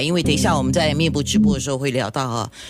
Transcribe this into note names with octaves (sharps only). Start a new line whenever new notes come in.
E2 B2 G3 C4